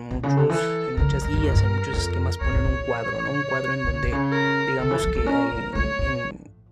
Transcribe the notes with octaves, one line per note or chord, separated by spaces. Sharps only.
A#2
C#3
D3
E3 A4
D3 A#4
F3
G2
G2
F2
G2
F2
E2 C#5
A2
A#2
A#2
D3
C#3
A#2
C#3
A#4
D3 A4
E3
F3
A#3
C#4 A#4
A#3
A3 C#5
A#2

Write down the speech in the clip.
muchos, en muchas guías, en muchos esquemas ponen un cuadro, ¿no? Un cuadro en donde digamos que eh, en,